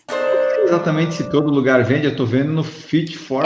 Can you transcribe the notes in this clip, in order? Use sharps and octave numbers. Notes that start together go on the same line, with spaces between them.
D4 D#4 A4 C5